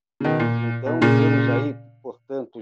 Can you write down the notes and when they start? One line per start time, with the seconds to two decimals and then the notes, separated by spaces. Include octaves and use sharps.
0.20 C#3
0.24 B2 D#3
0.39 A#2
0.86 B2
1.01 A#2 C#3